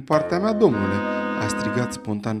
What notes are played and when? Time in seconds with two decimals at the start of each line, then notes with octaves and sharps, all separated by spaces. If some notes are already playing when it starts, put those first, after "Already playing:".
0.13 F2 D#5
0.71 G#3 B3 D#4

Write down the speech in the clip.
partea mea, domnule, a strigat spontan